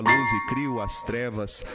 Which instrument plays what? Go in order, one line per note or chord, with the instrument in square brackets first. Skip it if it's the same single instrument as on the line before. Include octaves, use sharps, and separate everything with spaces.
[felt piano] A#5 C#6 A6 C7